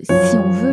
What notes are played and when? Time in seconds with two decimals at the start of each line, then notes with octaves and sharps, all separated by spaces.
0.09 F#2 F3 C#5